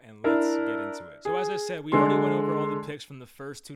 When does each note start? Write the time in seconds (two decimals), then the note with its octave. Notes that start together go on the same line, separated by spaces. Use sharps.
0.24 D4 E4 A#4
1.25 G#4
1.92 D3 G#3 C6